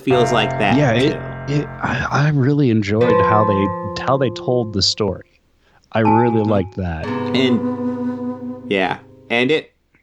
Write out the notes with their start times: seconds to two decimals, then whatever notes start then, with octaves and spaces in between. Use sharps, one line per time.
0.10 F1 C3 F5
3.01 F3 B4
6.05 F#4 G#5 A5
7.03 G#2 C3 B3